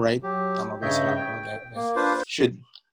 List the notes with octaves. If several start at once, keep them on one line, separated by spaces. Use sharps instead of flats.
F#3 G4
G2 C#3 C#5 D#5 E5 G6
G5
A#3
D4 F4 B4 C5